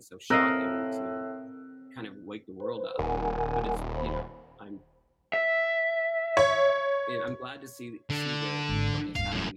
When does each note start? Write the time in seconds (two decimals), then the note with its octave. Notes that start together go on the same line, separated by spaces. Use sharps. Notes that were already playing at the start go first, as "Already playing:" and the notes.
0.30 A2 C4 A#4 D#5 F5 E6 F#6
2.60 B4 C5
2.99 D#1 A#4 F#5 G#5
3.95 C5 B5
5.33 E5
6.37 C#5
8.10 D3
8.69 G#1
8.94 E3
9.16 D1 G2 F5
9.32 F#2 A2